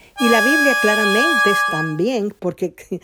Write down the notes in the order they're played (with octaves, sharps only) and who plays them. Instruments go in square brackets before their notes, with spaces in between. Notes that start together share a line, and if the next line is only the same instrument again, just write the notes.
[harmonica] D5 G#5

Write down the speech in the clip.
Y la Biblia claramente es también, porque